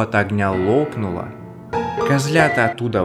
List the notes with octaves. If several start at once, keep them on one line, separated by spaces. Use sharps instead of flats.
B1
A#4 G#5 A5
G#4 A#4 D6
F4 B6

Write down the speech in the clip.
от огня лопнуло. Козлята оттуда